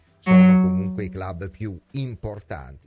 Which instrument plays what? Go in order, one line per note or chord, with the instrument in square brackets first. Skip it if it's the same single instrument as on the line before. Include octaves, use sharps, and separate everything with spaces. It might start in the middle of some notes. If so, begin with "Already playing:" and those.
[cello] F#3